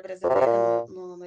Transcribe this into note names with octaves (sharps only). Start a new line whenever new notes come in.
F2
C3
G2
C3
A#2